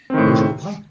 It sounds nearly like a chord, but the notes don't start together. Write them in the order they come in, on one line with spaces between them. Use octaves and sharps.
C4 D#3 A2